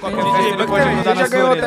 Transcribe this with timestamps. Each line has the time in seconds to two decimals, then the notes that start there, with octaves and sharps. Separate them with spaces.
0.13 A#3 D5 B5
0.67 D#2 G#4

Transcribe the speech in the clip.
qualquer DJ festa ele pode também. Ele já ganhou orelha.